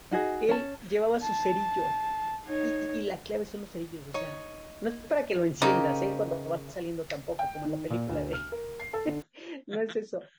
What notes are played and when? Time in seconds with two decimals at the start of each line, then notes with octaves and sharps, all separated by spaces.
0.11 D#4 F#4 G#4 D#5
0.49 C#4 A5
1.23 A5
2.46 D#4 C#5
4.14 D#4 C#5
5.62 C#3 A#3 C4 D#4 G4
7.39 G5
7.65 D#3
7.90 A#2
8.09 D2
8.33 F6
8.52 A#4
8.80 C7
8.93 A4
9.07 D3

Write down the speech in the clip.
él llevaba sus cerillos y, y la clave son los cerillos, o sea, no es para que lo enciendas, ¿eh? Cuando va saliendo tampoco, como en la película de... no es eso,